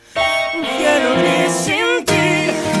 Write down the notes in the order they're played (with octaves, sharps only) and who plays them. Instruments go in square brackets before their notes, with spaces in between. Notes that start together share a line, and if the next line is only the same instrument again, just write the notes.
[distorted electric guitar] D#4 [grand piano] E5 G5 [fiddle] C#6
[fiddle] A#3 C4 [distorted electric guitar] C#4 A#4
[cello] E3 [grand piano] F3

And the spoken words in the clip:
Un cielo gris sin ti,